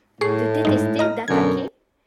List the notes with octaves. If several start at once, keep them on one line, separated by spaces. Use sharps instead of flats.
A2 G#4 C#6 C7
G#2 G#3 D#4
D#5 A#5 F6
F#2 B2 D3 G#6